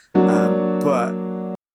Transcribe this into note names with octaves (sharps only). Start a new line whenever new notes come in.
F#3 A#3 D4 F#4